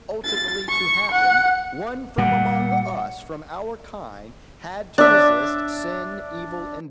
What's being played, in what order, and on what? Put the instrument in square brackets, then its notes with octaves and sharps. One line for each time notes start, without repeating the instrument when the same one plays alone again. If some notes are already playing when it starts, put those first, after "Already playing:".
[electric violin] A6
C#6
F#5
[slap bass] A#2 G3 [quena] F#5
[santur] D4 E5